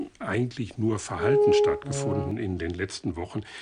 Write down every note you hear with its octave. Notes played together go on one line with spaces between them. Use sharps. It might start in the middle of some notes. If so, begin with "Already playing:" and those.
G#4
C#3